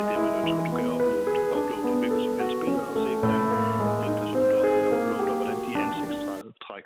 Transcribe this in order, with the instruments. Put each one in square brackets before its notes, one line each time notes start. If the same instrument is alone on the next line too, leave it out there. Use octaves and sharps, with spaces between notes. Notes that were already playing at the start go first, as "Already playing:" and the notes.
Already playing: [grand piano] G#3
E4
E3
B3
B4
G#4
D4
B3
A4
F#4
C#4
A3
A2
A#3
G#3
D#4
C4
G#4
A#3
G4
F#4
D4
D4